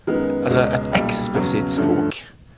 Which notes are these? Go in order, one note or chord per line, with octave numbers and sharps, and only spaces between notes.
F#2 D#3 G#3 B3
C#2 B2 G#3 C#4
B1 A#2 G3
E2 C#3 F#3
G2 D3 F3 A3 C#4